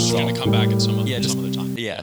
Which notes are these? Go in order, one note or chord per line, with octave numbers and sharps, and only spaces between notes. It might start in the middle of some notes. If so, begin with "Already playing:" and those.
Already playing: A#2 F3
A#4
A2 G3
C3 G3